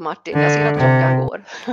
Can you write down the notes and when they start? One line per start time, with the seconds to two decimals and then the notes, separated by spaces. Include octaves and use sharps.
0.34 D3
0.77 C3